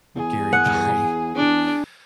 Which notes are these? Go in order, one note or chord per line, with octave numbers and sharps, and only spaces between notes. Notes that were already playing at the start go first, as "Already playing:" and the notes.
E2 G#4
F#5
E2 D4